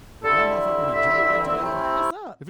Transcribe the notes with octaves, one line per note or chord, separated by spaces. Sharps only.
D3 G3 C4 E4 A4
E5
C3 A3 C4 E4